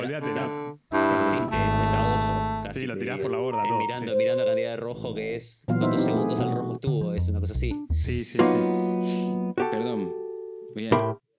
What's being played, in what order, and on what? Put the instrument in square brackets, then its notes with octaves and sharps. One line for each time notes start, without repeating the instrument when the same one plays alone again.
[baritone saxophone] D3
[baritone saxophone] G2 [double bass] E4
[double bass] G#1 [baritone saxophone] A3
[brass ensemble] G4
A#5
C5
A1
[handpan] A#2 E3 F#3 B3 F4 F5
B3 D#4 C5 E5
B3 C4 D#4 E4 G4
A3 G#4
B2 F#4
[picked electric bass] D3
F3
F2
B1
D4
D#2
D#1
[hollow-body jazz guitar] F#3 A#3 B3 D#4 F4 F#4
F#4 G4 A4
A2 G4 A#4 E5 B5 C6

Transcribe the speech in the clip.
olvídate, claro, ¿no? O sea, no lo- existe, es, es a ojo. Casi Sí, lo tirás diría. por la borda todo, Mirando, sí. mirando la cantidad de rojo que es, cuántos segundos al rojo estuvo, es una cosa así. Sí, sí, sí. Perdón, voy a,